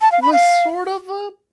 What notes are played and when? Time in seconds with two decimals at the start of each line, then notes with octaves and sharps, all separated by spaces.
0.01 A5
0.12 F5
0.22 B5
0.33 F5